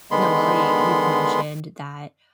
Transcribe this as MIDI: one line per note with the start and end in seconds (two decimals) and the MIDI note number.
0.11 1.41 50
0.11 1.41 51
0.11 1.41 56
0.11 1.41 59
0.11 1.41 83
0.11 1.41 84